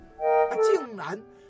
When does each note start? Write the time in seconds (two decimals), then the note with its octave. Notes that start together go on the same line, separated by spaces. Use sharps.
0.20 A#4 D#5 F5 G5
0.54 A4